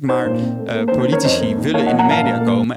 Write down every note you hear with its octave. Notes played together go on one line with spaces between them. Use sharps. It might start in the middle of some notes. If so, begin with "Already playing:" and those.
D#4 C5
A#2
C4
A3
A#3
C5
D#3
C5
C#4 A#4 C#5
F2 C5 D#5
A#3
D#3
A#3 C#5 F5
D#5 F#5
F3
F#5 A#5
A#2 F5 A5
A#2
A#3